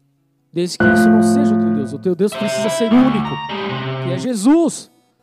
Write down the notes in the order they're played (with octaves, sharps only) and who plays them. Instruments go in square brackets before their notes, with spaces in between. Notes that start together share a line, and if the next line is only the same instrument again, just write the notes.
[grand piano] A2 F3 F#6
[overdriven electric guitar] C5 E5
E4
D2
A#5
G3 G#3
C3